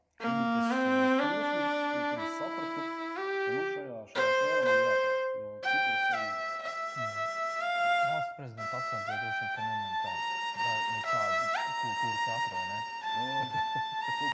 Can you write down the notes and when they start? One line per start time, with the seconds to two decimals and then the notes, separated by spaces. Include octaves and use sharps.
0.21 A#3
0.71 C4
1.20 D4
2.19 E4
3.17 G4
4.15 C5
4.65 C5
5.64 G5
6.13 E5
6.63 E5
7.61 F5
8.59 E5
9.09 G5
9.58 A5
10.07 A#5
10.57 A#5
11.06 E5
11.55 A#5
12.54 A#5
13.03 A5
13.53 A5
14.02 A#5